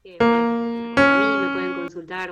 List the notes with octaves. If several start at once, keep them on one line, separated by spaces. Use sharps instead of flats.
A#3
C#4